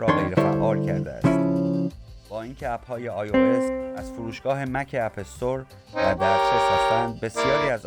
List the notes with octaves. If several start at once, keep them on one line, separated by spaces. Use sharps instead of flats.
F2 D#3 D4 C#5 C6
D3 G3 E4 A4 C5 C#5
C#3 F3 C#4 E4
C4
C4 C#4 D#4
G4 A#4 C#5
A#3 E4 D5